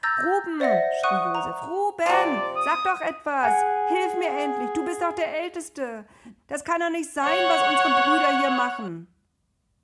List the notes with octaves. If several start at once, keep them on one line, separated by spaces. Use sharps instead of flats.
A#5 E6 G6 A6 A#6
C5 D5 E5 F#5 A#6
F#5 C#6 D#6 F#6 D#7
A#5
C3 F3 D5
D#6
G#4 F#5 G#5
C#5 F#5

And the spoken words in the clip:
Ruben, schrie Josef, Ruben, sag doch etwas, hilf mir endlich, du bist doch der Älteste. Das kann doch nicht sein, was unsere Brüder hier machen.